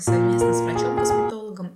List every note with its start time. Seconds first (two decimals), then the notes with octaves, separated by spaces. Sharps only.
0.07 A#2
0.41 A#4
0.75 G#4
0.97 G#4
1.10 G#4